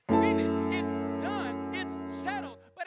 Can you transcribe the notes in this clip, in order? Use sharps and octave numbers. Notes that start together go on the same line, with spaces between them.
F#2 A3 E4 A5